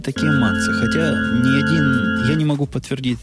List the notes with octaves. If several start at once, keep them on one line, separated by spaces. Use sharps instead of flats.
F#2 A3 C4 F6 F#6 G#6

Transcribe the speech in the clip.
такие манцы, хотя ни один... Я не могу подтвердить